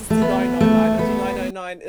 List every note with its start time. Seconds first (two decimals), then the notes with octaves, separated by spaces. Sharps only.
0.10 A3
0.22 B3
0.60 A3
0.99 B3